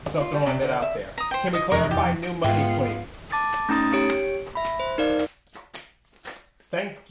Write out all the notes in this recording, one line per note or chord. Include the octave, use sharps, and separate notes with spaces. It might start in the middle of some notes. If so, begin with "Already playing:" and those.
F4
G3
C3
D3
E5
A#5 D#6
C5 G5
D#5 D#6
F1 E2 A#4 A#5 C#6 D#6
F2 E4 G4 A6
G#2 G#3 B3 F4 G5
A5 D6 A6
A3 C#4 D#4 A#5 D#6 A6
G4 C#5 D7
E5 B5
C5
D#4 A#4 D5 F5